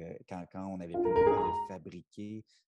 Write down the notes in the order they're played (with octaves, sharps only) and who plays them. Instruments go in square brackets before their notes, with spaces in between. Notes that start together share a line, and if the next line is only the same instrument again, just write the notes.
[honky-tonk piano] F4
A#4
A#4
G#4
A#5